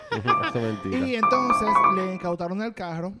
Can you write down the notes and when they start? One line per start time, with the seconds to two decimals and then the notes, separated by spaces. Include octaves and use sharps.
0.30 D6
1.23 D6
1.33 C#6
1.50 D6
1.67 B5
1.75 C#6
1.84 D6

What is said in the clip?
Eso es mentira. Y entonces le incautaron el carro.